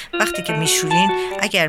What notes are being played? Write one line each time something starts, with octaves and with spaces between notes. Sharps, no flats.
F4
D#5
A3
F#4
A5
F#4
G3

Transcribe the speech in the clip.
وقتی که میشورین اگر